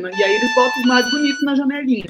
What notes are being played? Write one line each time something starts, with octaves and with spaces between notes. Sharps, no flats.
A5
F#6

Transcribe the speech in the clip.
Né? E aí eles botam os mais bonitos na janelinha.